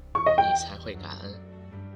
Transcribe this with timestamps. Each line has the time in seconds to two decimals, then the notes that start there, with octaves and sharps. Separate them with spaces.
0.15 C#6
0.26 D#5
0.38 G5